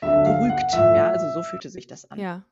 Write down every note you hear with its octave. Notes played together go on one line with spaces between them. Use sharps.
D2 D3 F#3 E5
F5
F#5
A2 F3 E5